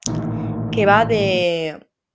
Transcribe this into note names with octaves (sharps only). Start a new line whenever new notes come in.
A1 A#2 D#3 E3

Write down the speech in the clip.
que va de...